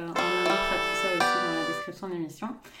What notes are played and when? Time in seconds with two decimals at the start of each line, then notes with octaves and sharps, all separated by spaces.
0.16 G3 A4 C5
0.46 E3 G3
1.20 B3 G4 D5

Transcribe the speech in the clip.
on indiquera tout ça aussi dans la description de l'émission